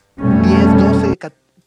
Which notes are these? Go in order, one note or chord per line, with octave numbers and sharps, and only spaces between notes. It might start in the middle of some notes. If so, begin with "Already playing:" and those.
F2 B2 G3 A3 C#4